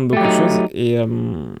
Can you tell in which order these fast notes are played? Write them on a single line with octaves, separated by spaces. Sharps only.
A3 G4 F#3 D#4